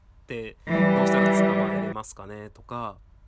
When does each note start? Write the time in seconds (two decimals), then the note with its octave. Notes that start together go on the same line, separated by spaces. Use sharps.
0.68 E3 G3